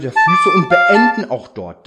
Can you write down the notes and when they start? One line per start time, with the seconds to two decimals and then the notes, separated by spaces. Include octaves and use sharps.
0.16 A5
0.28 D6
0.71 F5
0.95 A5